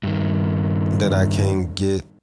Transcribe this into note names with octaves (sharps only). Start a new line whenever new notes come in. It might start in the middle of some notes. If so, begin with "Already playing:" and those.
G2 D#3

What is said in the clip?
that I can't get